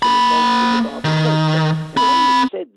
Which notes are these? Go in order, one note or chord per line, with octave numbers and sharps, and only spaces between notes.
A#3 B5
D#3
C4 B5